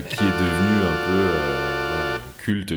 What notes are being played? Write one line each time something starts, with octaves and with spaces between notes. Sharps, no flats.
F4 F#4 A4 D5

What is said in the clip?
qui est devenu un peu, euh, voilà, culte